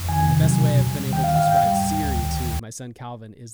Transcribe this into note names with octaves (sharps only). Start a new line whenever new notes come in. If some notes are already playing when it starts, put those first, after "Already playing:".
Already playing: F2
D#3 G#5
C3
F#3
B2
D#2
G3
D#3 G5
F5
D#2
F5
G#2 G5
G3
D2
D2
D#2